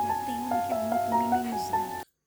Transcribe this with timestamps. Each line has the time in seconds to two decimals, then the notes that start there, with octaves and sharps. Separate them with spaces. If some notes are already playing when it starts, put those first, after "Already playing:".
Already playing: G#5
0.09 A5
0.51 F5
0.72 E5
0.92 F5
1.12 A#5
1.32 F#5
1.52 G#5
1.73 A5